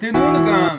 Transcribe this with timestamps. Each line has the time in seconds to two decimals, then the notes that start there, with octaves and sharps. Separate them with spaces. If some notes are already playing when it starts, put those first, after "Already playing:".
0.14 E3 E4 F#4
0.37 E3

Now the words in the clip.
Тэгээ нөө нэг